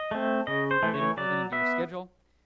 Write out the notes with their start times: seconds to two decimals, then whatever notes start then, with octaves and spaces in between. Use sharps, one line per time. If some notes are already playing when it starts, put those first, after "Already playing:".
Already playing: D#5
0.11 A3 C4
0.47 C#3 D#5
0.71 C5
0.83 E3 A3
0.94 C#5
1.17 F#3 D5
1.52 B3 E5